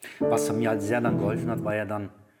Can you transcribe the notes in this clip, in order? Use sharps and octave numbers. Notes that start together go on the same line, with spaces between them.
D3 A3 D4 A4 D5
F1 E2 B2 B3 E4